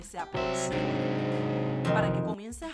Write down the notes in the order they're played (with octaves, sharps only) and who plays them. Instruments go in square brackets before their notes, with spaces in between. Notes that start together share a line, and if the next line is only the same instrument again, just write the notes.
[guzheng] G4
[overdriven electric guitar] C2 E5 [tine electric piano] F#3 C4
[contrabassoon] G#2 [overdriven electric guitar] C3 D4 [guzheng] G5
[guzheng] F2 D#3